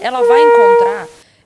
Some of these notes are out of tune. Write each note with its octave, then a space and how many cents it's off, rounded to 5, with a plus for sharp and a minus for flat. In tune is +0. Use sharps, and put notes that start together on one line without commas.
A#4 +20